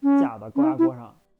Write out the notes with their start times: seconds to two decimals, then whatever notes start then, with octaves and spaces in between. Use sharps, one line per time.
0.03 C#4
0.56 C#4
0.63 D#4
0.79 E4